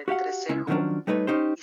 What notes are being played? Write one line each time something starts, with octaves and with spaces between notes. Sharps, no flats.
F#4 G4 F5 F#5
C#2 C#4 E4
D3 D#3 F3 F#3 C#4 D4
G3 A3 D#4 B4 C#5
C#4 D#4 G4 C5